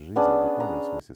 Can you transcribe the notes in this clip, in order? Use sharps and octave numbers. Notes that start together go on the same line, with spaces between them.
B3 C#4 D4 G#4
A#5